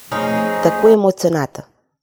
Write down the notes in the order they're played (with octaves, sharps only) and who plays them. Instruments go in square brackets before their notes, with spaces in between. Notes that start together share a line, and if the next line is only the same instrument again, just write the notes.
[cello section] F2 A3 G#4 [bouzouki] C4 C#4 D#4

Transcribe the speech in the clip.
Tăcu emoționată.